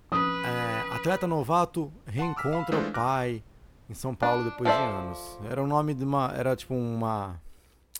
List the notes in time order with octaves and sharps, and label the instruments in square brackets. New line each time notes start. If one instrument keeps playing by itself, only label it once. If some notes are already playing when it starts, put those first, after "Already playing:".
[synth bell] F3 C#4 [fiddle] B4 [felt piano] D#6
[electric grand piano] F#5 A5 C6
D6 E6 F6 B6
F5 B5
E3 G#3 A3 D4 F4 C5
D6 F6 F#6 A#6
[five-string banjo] D4
F3 A4 C5 D5 E5